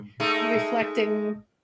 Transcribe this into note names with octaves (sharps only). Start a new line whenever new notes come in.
G#3 A3 D#4